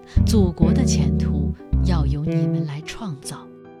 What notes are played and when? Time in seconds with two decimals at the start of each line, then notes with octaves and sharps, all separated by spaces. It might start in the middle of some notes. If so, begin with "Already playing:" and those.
0.16 G1 D#2 G#2 G3
0.62 D#2 D#3 F#3 A3
1.73 C2
2.27 E3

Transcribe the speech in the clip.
祖国的前途要由你们来创造，